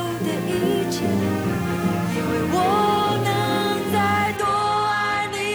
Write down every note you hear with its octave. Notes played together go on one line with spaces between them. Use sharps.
F3 G#3 D#4 G#4
F3 C4 F4 A#4
G2 G3 A#3 D#4 G#4
F2 C#3 F3
G#2 F3 A#3 F4
F2 C#3 G#3 D#4
G3 C4 F4 A#4
A#2 G#3 C#4 F4 G#4
D#3 G3 C4 F4 C5
G2 D#3 G#3